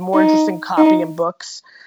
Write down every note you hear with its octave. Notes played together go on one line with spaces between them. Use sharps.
D#4
D#4